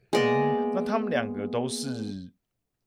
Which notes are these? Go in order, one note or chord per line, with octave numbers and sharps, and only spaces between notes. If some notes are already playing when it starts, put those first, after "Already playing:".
G#3 A#3 B3 G#4 D5 D#5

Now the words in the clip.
嗯、那他们两个都是